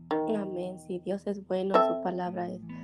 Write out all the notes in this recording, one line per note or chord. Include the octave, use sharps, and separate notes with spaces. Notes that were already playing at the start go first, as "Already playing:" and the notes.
D#3
C4 A4 E5